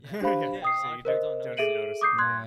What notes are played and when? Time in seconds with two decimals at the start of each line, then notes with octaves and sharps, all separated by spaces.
0.21 D4 G4 C5 F5 B5
0.62 G5 D#6 C7
1.05 A#4 C5 D#5
1.57 G#4 A4 E5 D7 D#7 F#7
2.01 D6 D#6 G6 C7
2.18 C6 F#6 G#6